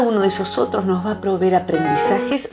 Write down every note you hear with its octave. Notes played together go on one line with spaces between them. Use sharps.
F#2 G#4
F#2
F#3
F#3
F#4
G#4
A#4
B3 B4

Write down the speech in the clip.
uno de esos otros nos va a proveer aprendizajes